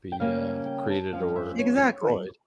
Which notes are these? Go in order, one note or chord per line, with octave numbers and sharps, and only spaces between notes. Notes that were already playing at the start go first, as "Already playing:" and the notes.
G5
C#3 G3 A#3 C#4 F5
G5
A5
G2 F3 C#4 F5
E5
C#5
C#5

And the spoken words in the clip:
be uh, created or exactly,